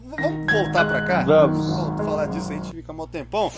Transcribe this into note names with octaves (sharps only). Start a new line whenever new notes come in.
D#3 A#6
G#1 G#6
G#3 F#6
F#2
D#3
G#1
G#3
F#2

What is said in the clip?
vamos voltar pra cá? Vamos. Vou falar disso, a gente fica mal tempão.